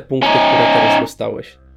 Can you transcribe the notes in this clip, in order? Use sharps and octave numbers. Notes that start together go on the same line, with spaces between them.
C#4 D#4